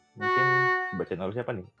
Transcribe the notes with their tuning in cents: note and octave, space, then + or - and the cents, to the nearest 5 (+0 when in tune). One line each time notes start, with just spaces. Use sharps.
F#4 -10